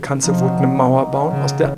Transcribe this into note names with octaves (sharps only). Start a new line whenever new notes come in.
F3 D#4
F#3
F#3
A#3
D#5
C#4
C#3 C#4
A4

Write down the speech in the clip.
kannst du gut eine Mauer bauen, aus der